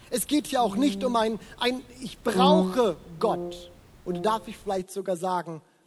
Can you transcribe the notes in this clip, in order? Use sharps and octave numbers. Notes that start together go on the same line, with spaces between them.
G3
F#3
F3
F3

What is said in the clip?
Es geht hier auch nicht um ein, ein ich brauche Gott. Oder darf ich vielleicht sogar sagen,